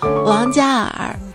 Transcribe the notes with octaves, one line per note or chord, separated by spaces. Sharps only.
D3 A3 C#4 D6
C#6
D6
D6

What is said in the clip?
王嘉尔，